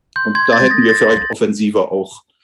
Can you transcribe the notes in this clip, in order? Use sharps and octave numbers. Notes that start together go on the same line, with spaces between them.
C6 G6
C6 G#6
G#6
G6 A6
D#6 A#6
C6 A6
C6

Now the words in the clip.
Und da hätten wir vielleicht offensiver auch